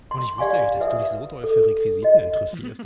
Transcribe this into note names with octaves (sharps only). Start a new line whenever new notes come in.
C6
G4 D5 F5 G#5 C#6
F#4 B4 E5 D#6
A4
F#4 D#5